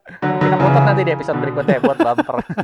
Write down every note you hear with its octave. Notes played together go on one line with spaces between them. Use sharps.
D3 F#3
D3 F#3
C#3 E3
B2 D3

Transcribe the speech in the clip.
kita putar nanti di episode berikutnya buat bumper